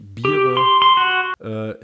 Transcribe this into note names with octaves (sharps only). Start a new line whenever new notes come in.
G4
C6
C6
F#4